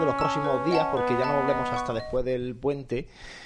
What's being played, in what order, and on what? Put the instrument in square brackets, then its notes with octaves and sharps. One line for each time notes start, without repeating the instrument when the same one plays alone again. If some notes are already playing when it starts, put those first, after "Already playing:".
Already playing: [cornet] C#4
[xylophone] A5 E6
B4
D#5 F#5 A5
[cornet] B3 [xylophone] B4
[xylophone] D#5 F#5 A5
D#5
F#5 C#6 F#6
D#5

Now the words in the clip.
de los próximos días, porque ya no volvemos hasta después del puente